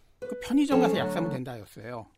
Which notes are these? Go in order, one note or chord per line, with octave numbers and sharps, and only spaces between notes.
B4
F3 C#4 A4 C#5 G#5 A5
D3 F#3 A3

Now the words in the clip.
그 편의점 가서 약 사면 된다였어요.